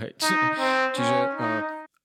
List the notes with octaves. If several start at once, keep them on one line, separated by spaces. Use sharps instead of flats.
D#4
C4
C#4
D#4